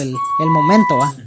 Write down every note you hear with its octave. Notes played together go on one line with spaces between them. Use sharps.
C#6
B5